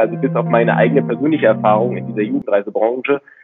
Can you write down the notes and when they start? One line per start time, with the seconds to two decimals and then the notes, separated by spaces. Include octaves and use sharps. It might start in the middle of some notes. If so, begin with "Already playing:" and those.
Already playing: E3 F4 C5
0.10 E3
0.28 E3
0.46 A#3
0.63 E3
0.80 A#3
0.97 C3
1.14 C3
1.31 G3
1.49 C3
1.66 G3
1.84 C3
2.01 C3
2.18 C3